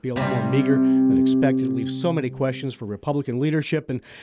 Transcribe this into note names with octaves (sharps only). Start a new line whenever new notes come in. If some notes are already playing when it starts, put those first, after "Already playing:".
C3 G3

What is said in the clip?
be a lot more meager than expected. It leaves so many questions for Republican leadership and